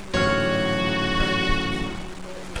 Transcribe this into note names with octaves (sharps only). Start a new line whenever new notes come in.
A1 G#2 D3 F#3 F#4 C#5 F6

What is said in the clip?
of the and or they're just not important,